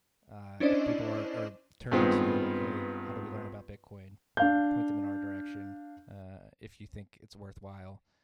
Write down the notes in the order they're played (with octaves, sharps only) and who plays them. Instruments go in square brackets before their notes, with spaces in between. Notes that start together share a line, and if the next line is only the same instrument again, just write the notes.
[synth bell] C#4 D4 E4 C5 D5 D#5
[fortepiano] G2 D#3 G#3 B3 C4 F4
[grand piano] D4 F5 G6